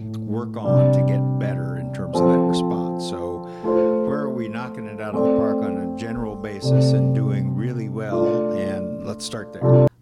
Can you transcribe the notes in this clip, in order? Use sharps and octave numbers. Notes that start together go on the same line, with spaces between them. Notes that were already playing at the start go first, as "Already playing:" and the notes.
Already playing: A2
C3 G3 D4
F3 C4 A4 C5
A3 F4 C5
A3 C4 A4 D5
C3 A3 C4 A4 D5
A3 D4 F4 D5
C3 G3 D4 F4 A4